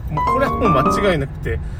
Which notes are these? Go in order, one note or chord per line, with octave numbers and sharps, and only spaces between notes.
B5
A#3 C6
A#3 C#6
D4 D6
G3 D#6